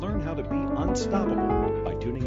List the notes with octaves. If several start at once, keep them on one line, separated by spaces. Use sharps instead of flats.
D4
C#4
D4
B3
A3
G#3
E4
F#4
G#4
A4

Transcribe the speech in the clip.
Learn how to be unstoppable by tuning